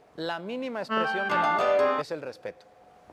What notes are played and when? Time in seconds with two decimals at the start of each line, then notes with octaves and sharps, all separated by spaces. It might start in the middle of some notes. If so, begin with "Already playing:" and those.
0.90 A3
1.04 G5
1.29 F3 G#3 D4
1.44 F5
1.59 G3 B3 D5 D#5
1.79 C4 G#4